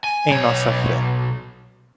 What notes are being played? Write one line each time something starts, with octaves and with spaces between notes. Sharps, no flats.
G#5
B1 C#5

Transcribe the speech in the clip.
em nossa fé.